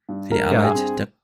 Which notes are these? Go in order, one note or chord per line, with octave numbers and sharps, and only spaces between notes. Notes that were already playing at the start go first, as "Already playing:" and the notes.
G2
G2 A#4
G2
G#4
C4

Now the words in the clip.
für die Arbeit der